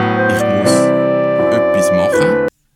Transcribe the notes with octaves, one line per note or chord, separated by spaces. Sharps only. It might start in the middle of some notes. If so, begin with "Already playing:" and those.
Already playing: A2 F#3 B3
C5
D5
C3 E3 G3 C4 E4 D5
F#2 F#3 C4 E4
E2 D3 A3 C4 E4 B4